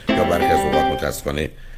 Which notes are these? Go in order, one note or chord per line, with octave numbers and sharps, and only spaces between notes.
A3 C4 E4 G4
G3
C4 G4
G3
C4 G4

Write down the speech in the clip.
یا برخی از اوقات متاسفانه